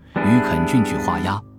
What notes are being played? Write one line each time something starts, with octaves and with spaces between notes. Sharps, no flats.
G3 B3 D4 E4 G#4